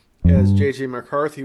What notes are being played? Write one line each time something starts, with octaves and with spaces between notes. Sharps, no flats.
F2
G2